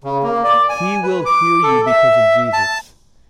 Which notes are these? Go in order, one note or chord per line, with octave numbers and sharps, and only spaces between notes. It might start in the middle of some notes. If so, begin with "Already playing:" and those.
C#3
A#3
D5
G#5
B4
D6
A4
E5
A5